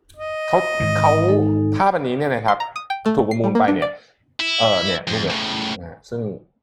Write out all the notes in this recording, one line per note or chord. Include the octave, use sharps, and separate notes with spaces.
D#5
G#2 D#3 E3
G#3 D#4 A4
C6
A#5
D#6
G5
A3
C7
G3
A#3
D4
D5
E4
F2
A2 C#3